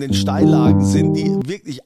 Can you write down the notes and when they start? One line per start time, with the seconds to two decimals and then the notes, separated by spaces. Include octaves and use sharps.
0.10 G2
0.38 D#3 G3
0.66 G2
0.94 D#3 G3
1.22 G3